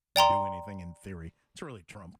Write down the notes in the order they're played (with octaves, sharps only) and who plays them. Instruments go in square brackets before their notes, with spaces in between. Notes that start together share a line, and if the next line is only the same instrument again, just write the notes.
[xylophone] D5 G5 A#5 C6